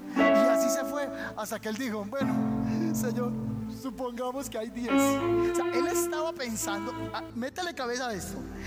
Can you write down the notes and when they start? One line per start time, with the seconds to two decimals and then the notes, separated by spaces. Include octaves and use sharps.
0.16 C#4 E4 C#5 E5
2.21 C3 A3 C4
4.88 C#4
5.20 F4
6.61 E4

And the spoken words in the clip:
Y así se fue hasta que él dijo, bueno, Señor, supongamos que hay 10. O sea, él estaba pensando, ah, métele cabeza a esto.